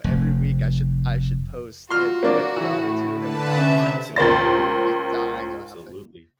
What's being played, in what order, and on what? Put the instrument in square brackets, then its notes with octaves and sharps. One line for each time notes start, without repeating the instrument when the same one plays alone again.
[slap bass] F1
[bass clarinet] F4 [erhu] F#4 [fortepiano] C6 F6
[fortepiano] A#3 D4
[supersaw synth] A2 [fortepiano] E3 [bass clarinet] E4
[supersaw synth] D3 B4 A5
[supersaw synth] C3 [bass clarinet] C#4 [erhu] E5
[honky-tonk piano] C#2 A#3 C5 A6